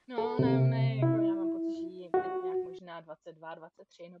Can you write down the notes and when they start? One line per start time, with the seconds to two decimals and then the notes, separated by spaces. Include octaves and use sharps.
0.18 A4
0.39 C3
1.02 E4
2.14 F#4